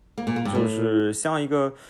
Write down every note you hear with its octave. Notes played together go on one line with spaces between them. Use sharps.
A#3
A#2
A#3
G2
A2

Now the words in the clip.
就是像一个